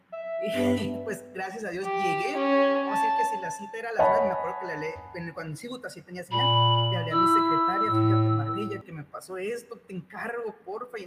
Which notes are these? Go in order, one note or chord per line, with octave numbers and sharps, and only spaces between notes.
E5
G2 B3
G4
C#4
A5
C#5 D#5 F#5 G#5 A5 B5
A#2 B5
E4 E6
A2